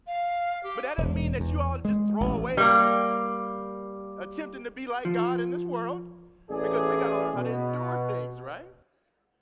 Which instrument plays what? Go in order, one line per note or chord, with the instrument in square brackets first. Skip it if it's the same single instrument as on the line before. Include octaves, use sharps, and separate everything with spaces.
[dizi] F5
G4
[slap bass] E1
E2
G#3
A1
[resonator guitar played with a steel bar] G3 A#3
[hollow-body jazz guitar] F3
[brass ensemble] A1 G#4 D5
B2